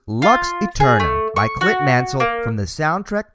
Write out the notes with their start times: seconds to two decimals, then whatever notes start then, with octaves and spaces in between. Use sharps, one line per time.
0.22 F4
0.80 G#4
1.00 A3
1.36 C#6
1.61 F#4
2.20 A#3